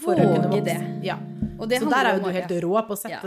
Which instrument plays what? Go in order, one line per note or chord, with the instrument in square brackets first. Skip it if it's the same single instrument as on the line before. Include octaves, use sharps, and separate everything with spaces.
[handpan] D3 F3 G#3 A3 F4 F5